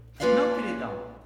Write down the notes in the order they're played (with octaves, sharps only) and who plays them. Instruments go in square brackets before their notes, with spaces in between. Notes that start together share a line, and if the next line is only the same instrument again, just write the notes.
[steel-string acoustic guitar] A#3 C#4 F4 B4 D5 F5